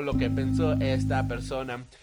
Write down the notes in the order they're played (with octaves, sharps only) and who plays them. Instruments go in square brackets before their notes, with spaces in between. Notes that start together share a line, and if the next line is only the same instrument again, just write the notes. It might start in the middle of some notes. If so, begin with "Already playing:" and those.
[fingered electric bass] G#1 C4